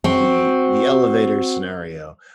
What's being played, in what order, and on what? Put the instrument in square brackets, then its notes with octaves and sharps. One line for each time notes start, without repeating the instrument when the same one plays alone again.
[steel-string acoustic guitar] C4 F#4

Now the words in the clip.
the the elevator scenario